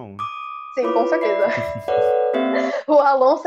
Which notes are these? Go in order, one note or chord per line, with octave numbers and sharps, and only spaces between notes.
D6 D#6
E4 F4 B4 C#5 B5 D6
D5 E5 B5 C7
A4 B4 C#5 D5 F#5
A#3 C4 G4 E5 F5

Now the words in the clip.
1. Né? Sim, com certeza. o Alonso.